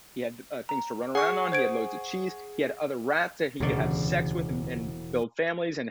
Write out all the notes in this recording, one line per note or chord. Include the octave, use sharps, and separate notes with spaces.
A#5
G#4 F#5 C#6
C5 G#6 D7
E1 D2 C#3 D5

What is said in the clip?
He had uh, things to run around on. He had loads of cheese. He had other rats that he could have sex with and, and build families and